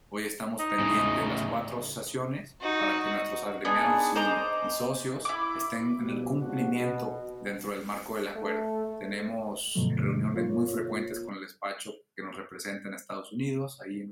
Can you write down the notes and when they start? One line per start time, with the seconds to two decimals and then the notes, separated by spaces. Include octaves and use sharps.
0.59 D#4
0.79 A2 C#3
2.60 D#4 F#4
3.65 B3 D4 D#4 G#4
4.16 C5 D#5 A#5 D6
5.25 E4 D6
6.00 B2 F3 G3
6.39 G#2 C3 F3 D4 F#4 F#5
6.72 B2
8.36 A3
9.75 G2 B2 D3 F3 F#3 A3
10.34 A#3 F4 C#5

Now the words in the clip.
Hoy estamos pendientes de las cuatro asociaciones para que nuestros agremiados y, socios estén en el cumplimiento dentro del marco del acuerdo. Tenemos reuniones muy frecuentes con el despacho que nos representa en Estados Unidos, ahí en